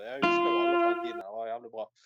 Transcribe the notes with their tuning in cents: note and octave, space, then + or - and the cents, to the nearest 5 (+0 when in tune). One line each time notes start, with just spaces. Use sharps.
F4 -15